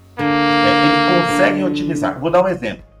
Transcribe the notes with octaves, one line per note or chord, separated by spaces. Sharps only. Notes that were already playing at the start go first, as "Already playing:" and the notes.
D3 A#3
D3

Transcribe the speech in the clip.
é, eles conseguem otimizar. Vou dar um exemplo.